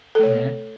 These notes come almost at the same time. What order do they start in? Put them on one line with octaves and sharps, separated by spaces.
A4 A3 C#5